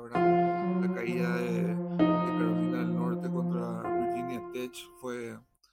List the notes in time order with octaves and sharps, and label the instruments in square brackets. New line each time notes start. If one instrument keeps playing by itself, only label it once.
[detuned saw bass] F3 [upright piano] F4
[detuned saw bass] F#3
F3
[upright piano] D#4
F4